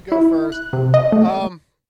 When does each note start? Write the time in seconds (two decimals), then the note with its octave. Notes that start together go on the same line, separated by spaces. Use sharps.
0.12 E4
0.52 F#6
0.73 C3
0.94 D#5
1.12 A3